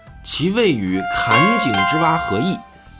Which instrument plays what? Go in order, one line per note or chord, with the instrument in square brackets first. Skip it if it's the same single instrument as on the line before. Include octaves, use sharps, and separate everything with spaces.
[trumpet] F5
[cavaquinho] C5 C#5
G5 C6